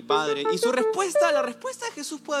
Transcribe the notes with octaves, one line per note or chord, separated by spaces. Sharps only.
G#4
A4
A4
A#4
A4
D5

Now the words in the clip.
padre. Y su respuesta, la respuesta de Jesús puede